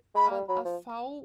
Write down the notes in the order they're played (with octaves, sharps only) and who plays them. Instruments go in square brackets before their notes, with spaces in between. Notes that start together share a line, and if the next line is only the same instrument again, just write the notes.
[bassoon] G#3 [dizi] B5
[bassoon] G3
[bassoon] F#3 [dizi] B5
[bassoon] F3